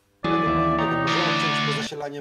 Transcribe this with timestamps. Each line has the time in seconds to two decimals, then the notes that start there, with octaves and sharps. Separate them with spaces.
0.24 E3 F#3 G#4 D5
0.46 D#2 B3 E5
0.79 D#4 C#5 G5 A#5
1.07 D2 D5